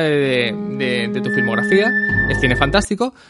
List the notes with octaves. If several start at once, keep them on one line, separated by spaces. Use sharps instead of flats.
G#3
A6
G1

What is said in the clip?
de, de, de, tu filmografía. Es cine fantástico,